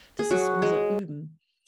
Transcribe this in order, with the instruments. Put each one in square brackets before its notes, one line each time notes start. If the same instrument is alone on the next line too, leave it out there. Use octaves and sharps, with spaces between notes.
[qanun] G#4
F#3 F#4
G#3 G#4